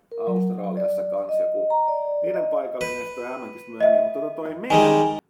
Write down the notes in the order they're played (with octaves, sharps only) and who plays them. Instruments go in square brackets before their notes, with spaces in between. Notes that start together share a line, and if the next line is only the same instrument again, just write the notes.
[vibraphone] A#4
F#3
D5
D#5
A#5
D5
D#5
[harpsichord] B4
[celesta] D#5 E5
[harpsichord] D#3 G3 G#3 [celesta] G#5